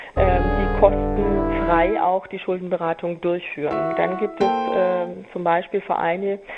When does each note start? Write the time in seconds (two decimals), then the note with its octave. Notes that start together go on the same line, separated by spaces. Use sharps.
0.17 D#1 G2 D3 C#4 G#4
1.21 E4
3.71 E4 F#4 E5
4.41 A#3 A4 C5 G5